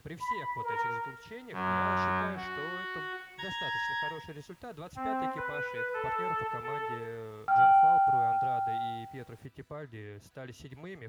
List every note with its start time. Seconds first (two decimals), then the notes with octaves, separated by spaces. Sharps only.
0.21 B5
0.64 A#4
1.52 F#2
2.37 F#4
3.38 A#5 G#6
4.96 C4
5.38 B4
5.94 A4
6.64 A4
7.48 G5 F6